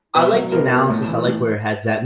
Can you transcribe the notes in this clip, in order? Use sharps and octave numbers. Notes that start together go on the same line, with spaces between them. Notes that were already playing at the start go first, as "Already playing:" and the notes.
B2 B4
F#3
B2 A#4
B3
A2
E3
A2